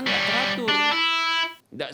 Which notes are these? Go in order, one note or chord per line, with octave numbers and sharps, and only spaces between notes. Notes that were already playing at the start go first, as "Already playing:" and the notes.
G3 C#4
D4
E4